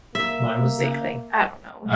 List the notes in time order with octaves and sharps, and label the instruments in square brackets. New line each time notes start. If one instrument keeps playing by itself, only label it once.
[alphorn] A#3 [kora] E5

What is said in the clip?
When was big that? thing. I don't know.